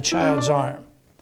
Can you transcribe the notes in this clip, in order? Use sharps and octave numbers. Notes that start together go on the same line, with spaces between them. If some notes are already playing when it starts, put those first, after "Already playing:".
E4
C#4
D4
D5
D4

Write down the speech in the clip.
child's arm.